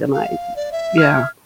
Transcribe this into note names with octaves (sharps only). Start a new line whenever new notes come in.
F5
D5
E5
F6 G#6